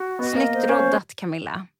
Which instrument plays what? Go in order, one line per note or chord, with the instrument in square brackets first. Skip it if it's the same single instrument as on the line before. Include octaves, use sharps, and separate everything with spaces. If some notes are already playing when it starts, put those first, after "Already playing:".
Already playing: [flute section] F#4
[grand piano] B3 [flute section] D#5
[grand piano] A#3
[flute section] C5
[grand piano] C#4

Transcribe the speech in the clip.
Snyggt roddat Camilla.